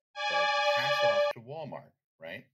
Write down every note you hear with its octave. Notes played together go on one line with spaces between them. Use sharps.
D5 G#5